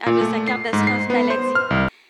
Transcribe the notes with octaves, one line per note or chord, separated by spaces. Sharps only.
A#2
A3
C7
G#2
C7
B3
C5
F6
C2